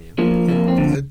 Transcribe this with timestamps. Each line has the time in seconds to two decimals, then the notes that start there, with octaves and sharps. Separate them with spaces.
0.19 F3 A#3
0.48 F2 A#3
0.68 C4
0.78 D3